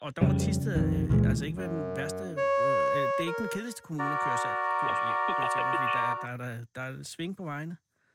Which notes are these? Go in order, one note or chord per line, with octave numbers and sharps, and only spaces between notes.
F2 C#3 G3
B1 F2 D#3
C#2 A#2 E3 G#3
F#2
C#5
A#4
F#4 A#4 D5 A#5